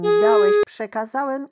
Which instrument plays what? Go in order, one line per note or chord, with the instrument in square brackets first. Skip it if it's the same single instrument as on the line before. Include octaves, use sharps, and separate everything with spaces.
[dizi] G#4